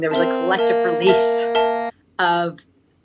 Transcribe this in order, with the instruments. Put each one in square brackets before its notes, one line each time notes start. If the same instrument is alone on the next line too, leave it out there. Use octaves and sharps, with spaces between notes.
[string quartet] C4 [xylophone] A#4 E5 A5
[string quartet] A#3 [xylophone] A#4 E5 A5
[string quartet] A#3 [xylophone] A#4 E5 A5
[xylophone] A#4 E5 A5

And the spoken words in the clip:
There was a collective release of